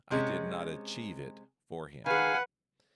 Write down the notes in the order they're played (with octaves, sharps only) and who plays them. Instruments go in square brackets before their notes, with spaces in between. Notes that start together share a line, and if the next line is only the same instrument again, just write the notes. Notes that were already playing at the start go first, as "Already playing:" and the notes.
[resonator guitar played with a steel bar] C3 G#3 C#4
[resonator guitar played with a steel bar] D#3 G#4 [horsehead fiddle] B4 F#5 [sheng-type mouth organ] F5 G#5